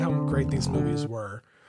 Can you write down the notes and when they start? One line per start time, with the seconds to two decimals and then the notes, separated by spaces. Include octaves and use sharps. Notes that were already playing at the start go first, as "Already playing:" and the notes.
Already playing: C4
0.09 D3
0.31 D#2
0.52 F1
0.74 D3